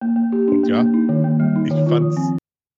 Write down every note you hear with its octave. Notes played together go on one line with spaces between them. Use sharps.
A#3
A#3
G4
D4
A#3
A#3
D#4
D#3
A#3
G3
D#4
D#3
F4
F3
C4